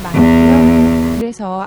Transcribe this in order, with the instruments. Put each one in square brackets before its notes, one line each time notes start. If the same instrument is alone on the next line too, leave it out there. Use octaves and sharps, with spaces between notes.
[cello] E2